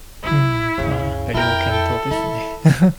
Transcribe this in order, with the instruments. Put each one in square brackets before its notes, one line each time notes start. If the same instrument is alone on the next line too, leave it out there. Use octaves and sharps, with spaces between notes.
[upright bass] B1 D4 [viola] E4
[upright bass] D2 G2 [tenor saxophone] C#3
[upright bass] F2 D#3 [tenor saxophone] E4 [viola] A#4 G5
[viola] A4
[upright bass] D#3 [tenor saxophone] E4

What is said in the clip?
ううん、まあ要検討ですね。